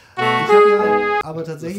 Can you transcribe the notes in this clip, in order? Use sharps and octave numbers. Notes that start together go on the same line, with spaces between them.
B2 A3 F#4
G#4
G#2 G#3 B3 G#4